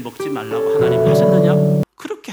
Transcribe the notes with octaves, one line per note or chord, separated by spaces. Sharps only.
G4
C#4 A4
F1 B2 F#4 E5
D3 E3 F#3 G3 B3 C#4